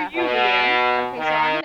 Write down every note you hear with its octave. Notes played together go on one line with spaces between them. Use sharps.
B2
D#3